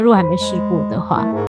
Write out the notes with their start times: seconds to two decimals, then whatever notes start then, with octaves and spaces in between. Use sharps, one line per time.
0.17 F2 C5 B5
0.40 G#3
1.16 A3 E4 A#4 E5
1.33 G#2 G#4 A#4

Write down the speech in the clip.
如果还没试过的话，